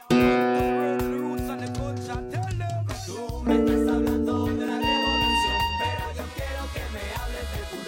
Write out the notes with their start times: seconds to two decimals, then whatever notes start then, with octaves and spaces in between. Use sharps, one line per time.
0.10 B2 B3 C5
3.47 A#3 D4 A4
4.82 A#5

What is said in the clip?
Come to the road with the roots and the culture. Tell them. Tú me estás hablando de la revolución, pero yo quiero que me hables de tu